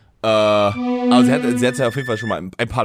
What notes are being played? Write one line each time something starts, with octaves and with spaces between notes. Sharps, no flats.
D6
B3
A6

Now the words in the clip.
Äh, aber sie hat, sie hat ja auf jeden Fall schon mal ein, ein paar